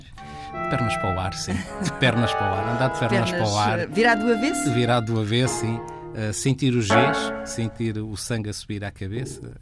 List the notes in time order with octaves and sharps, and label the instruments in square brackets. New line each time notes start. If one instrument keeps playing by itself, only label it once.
[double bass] D2 [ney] G5 [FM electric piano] C#6
[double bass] D#3 [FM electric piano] F3 F4 [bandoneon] E5
[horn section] C#3 E3 F#3 G#3
G4 A4 D5 D#5 F#5 G#5
G#3 A#3 B3 E4
[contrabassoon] G1 [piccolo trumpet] F5
[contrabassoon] D1
[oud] D#3 F4 G#4
[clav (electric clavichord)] A3 C#4 C#5 F5 F#5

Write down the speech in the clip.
De pernas para o ar, sim. De pernas para o ar. Andar de pernas, pernas, para o ar. Virado do avesso? Virado do avesso, sim. Uh, sentir os Gs, sentir o sangue a subir à cabeça.